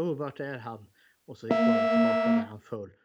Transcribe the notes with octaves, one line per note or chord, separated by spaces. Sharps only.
A#3 E5